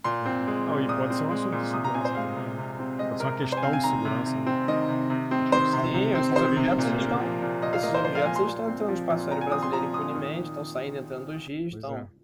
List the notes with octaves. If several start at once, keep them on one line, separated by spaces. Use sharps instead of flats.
A#2 C6
C4
G#3
A#2
A#2 D#6
C4
G#3
A#2
C3 D#6
A#5
C4 G#5
C5
G#3 F5
C3
C3
C4
G#3 D#5
C3 A#4
C3
C5
G#5
C4 F5
G#5
D#3 A#5
C3
C3
C4
D#3 D#5
C3
C3
C4
D#3 C5
C3
C3
C4
D#3 C5
C3
A#2
A#3
F3
A#2
A#2 D#5
F5
A#3 D#5
C5
F3 C5
F5
A#2 G#5
C6
A#2
C4
F3
A#2
A#2 A#5
G#5
C4 D#6
C6
F3 A#5
A#2 D#6
D#3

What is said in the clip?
Entendi. Não, e pode ser um assunto de segurança também, né? Pode ser uma questão de segurança, né? A gente não sabe Sim, que- esses qual a origem objetos, aí, estão, né? esses objetos eles estão entrando no espaço aéreo brasileiro impunemente, estão saindo e entrando dos rios, Pois estão é.